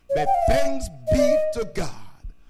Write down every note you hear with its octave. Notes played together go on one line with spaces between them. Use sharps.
C#5
F#5
G5
F5
E5
D#5
D5
D#5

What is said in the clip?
But thanks be to God